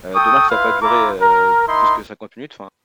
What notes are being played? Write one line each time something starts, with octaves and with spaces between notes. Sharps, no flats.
A4 G5 C#6 D#6
E4 F4 B4 F5 C6
E4 F4 A#5 D6
A#4
D#4 E4 A#4 C6